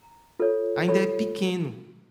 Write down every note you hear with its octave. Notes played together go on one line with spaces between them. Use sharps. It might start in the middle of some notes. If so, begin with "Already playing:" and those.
Already playing: A#5
F4 A4 C#5
F4 A4 C#5 B5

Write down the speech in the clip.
ainda é pequeno